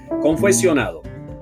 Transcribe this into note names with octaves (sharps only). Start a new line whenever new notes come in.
E4
A#2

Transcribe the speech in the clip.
confesionado